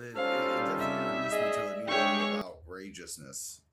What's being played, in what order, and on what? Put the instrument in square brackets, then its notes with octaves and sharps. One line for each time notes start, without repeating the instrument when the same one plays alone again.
[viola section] G3 D#4 [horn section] C#4 F4 A4 [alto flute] C5 [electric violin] F5
[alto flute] C4 [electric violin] E5
[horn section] G#4 D#5 [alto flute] D5
[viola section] G#3 D4 G#4 [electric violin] C#5 C#6 [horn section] E5 G5